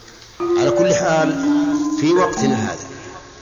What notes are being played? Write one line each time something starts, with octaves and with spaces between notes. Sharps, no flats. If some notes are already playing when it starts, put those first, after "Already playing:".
F4
D5
F3
C#4
D4
D#4
A#4
A3